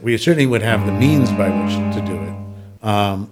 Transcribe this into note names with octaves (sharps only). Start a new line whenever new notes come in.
G2 G#3